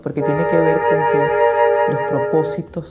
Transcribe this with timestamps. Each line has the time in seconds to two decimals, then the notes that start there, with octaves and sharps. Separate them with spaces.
0.17 G#4 A#4 D5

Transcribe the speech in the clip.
Porque tiene que ver con que los propósitos